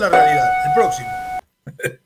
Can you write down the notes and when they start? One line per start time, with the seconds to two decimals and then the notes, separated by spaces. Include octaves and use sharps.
0.13 F#5